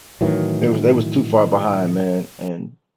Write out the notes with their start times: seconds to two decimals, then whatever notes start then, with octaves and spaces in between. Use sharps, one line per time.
0.21 A2 D#3 E3 F#3